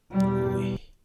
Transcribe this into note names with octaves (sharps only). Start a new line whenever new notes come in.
E2 B2 G3